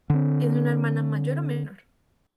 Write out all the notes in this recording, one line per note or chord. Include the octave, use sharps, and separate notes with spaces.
D3 C4